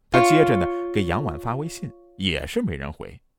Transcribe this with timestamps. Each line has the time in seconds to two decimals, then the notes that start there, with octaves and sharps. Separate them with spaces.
0.14 F4 C#5